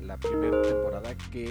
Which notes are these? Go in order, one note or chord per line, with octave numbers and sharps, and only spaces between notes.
A#4
D#4
G#4
C5